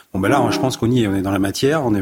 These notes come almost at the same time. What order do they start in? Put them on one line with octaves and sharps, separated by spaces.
D4 D#4 E3 G3 F#4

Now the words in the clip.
Bon ben là, je pense qu'on y est, on est dans la matière, on est